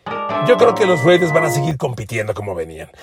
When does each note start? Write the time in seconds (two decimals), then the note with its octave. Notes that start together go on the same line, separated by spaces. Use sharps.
0.06 G#3 A#4 D5 A5
0.29 G#3 D4 G4 A4 C5 E5 G#5
0.59 A2 F#3 A#3 E4
0.84 B6
1.26 F3 G#3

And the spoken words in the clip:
yo creo que los Raiders van a seguir compitiendo como venían.